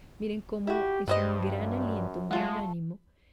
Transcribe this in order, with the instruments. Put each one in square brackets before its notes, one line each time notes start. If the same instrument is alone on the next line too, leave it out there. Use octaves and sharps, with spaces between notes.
[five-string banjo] E4 F#4 [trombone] G4
[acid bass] G2 [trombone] G3 [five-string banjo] B4 C5 D#5
[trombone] F#2
[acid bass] G#3 [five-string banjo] A3 F4 F#5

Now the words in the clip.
miren cómo es un gran aliento, un gran ánimo